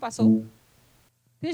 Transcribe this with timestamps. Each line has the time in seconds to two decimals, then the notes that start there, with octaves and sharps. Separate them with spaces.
0.19 A2